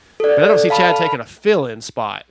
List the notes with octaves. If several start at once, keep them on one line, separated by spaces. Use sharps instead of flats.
A4 D5
F5 A5 B5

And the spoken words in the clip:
but I don't see Chad taking a fill in spot.